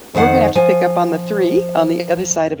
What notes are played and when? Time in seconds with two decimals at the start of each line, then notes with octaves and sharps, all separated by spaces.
0.15 F2 D#3 C5 F#5
0.55 F3 G#5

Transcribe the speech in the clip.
We're going to have to pick up on the three on the other side of